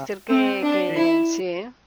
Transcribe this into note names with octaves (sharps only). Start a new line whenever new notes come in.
C4
D4
E4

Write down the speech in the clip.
decir que, que sí.